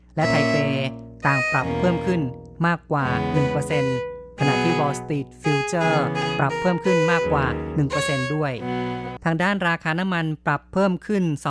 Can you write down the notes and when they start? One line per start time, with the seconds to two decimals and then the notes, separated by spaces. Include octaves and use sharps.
0.19 A#2 A#3 C#4 E5
1.25 D#5
1.60 E2 B2 A#3 C#4
3.00 E2 C#3 G#3 B3
3.34 B4
3.70 B4
4.39 B2 F#3 B3 G#4
5.45 G#4
5.80 C#3 E3 B3 G#4
6.15 G#4
6.49 A#4
6.85 B4
7.19 D#2 C#3 F#3
7.90 C#5
8.59 B2 F#3 B3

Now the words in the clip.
และไทเปต่างปรับเพิ่มขึ้นมากกว่า 1%ขณะที่ Wall Street Future ปรับเพิ่มขึ้นมากกว่า 1%ด้วย ทางด้านราคาน้ำมันปรับเพิ่มขึ้น